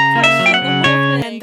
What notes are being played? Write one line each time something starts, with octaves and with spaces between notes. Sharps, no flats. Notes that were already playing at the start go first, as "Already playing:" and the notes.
Already playing: C#3 A#5
A#3
E5
F#3
G5
F#5
C#3
C#3 C#5